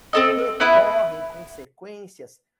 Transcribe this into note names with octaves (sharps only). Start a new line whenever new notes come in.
C4 D#4 A4 D#5
B3 E4 B4